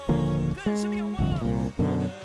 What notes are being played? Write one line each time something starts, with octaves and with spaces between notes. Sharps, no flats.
D#1 D3 F3 A#3
G#3
D1 G1 C2 F2
C2 A#2
F#2 B2 D3